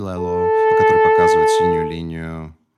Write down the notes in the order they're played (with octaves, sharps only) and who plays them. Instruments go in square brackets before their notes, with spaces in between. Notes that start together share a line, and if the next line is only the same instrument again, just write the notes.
[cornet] A4